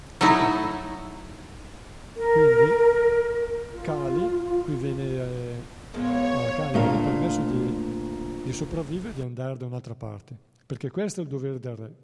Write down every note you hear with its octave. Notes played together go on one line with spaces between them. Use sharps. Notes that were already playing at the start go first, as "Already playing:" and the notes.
F#3 A3 D#4 E4
A#4
F4
A#2 F3 G#3 B3 C#5
D2 A#2 F5